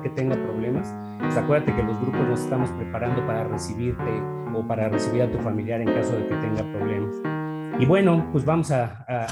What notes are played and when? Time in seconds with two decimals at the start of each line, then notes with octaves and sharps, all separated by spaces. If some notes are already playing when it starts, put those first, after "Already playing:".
Already playing: D#3
0.28 F#3 A3
0.74 G#2
1.20 D#3 F#3 B3
1.67 G#2
2.13 D#3 F#3 B3
2.60 F2
3.06 D3 F#3
3.53 F2
3.99 D3 F#3
4.46 A#2
4.92 F#3 A3 C4 D#4
5.38 A#2
5.86 F#3 A3 C4 D#4
6.31 D#3
6.79 G3 A#3
7.24 D#3
7.71 G3 A#3
8.18 E2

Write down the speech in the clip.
que tenga problemas, pues acuérdate que los grupos nos estamos preparando para recibirte o para recibir a tu familiar en caso de que tenga problemas. Y bueno, pues vamos a,